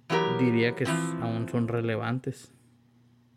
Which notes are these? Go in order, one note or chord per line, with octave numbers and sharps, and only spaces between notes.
E3 F#3 B3 G4 A#4
E3 F3 C4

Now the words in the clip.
diría que aún son relevantes.